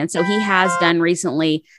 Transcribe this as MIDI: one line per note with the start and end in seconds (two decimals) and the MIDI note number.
0.17 0.62 79
0.17 0.62 83
0.64 0.89 72
0.64 0.89 77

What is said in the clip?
And so he has done recently